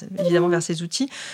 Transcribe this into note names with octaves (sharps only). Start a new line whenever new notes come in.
D5
C5
F4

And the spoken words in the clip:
évidemment vers ces outils.